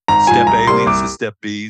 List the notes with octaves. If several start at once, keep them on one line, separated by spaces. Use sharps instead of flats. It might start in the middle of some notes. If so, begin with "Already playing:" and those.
G#1 A#5
G#2 F3 G#5
C2 A#5
C3 G3 A#3 C6
C2 D6